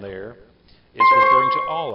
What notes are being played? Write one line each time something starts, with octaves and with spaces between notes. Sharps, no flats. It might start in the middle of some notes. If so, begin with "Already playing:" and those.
C6
C5
C#6